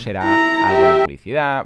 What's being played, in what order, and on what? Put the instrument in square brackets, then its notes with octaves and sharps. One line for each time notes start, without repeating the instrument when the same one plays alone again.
[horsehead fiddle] E4 [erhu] A#5
[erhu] G4 [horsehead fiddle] E5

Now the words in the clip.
será algo de publicidad.